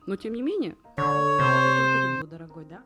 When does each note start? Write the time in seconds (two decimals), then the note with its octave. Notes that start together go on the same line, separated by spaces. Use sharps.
0.98 D3 C#5
1.39 C3 C5